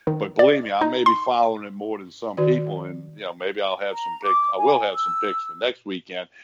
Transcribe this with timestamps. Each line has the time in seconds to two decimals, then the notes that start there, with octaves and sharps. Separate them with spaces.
0.07 D#3
0.39 D5
0.81 D#4
1.06 C6
2.37 D#3 F#4 D5
3.93 A#5
4.23 D6
4.57 G#5
4.95 E6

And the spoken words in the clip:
But believe me, I may be following it more than some people, and you know maybe I'll have some picks. I will have some picks for next weekend.